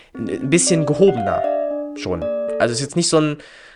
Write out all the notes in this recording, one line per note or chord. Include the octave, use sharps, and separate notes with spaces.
C4
C4
G4 D5
D4
F#5
G4 F5
E5
D#5
D4 D5
D4
G#4
A#3 D5
A4